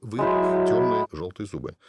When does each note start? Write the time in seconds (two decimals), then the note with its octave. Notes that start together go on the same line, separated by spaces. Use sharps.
0.19 F#3 G#3 E4 C5